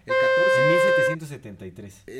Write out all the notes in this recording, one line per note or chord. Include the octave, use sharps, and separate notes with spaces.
C5